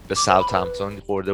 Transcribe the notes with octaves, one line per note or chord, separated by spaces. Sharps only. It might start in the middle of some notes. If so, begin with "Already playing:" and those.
D6
C5
B5
B4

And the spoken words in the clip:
به ساوتهمپتون خورده